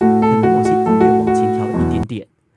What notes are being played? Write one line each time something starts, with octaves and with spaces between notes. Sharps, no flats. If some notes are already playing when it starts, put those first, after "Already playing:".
A2 A3 F#4
A4
F#4
F#4
A2 A3 A4
F#4
F#4
E2 B2 F#3